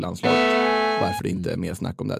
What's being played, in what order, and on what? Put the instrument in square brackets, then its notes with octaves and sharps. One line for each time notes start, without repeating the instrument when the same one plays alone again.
[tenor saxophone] A3 [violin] B3 E5
[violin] G#5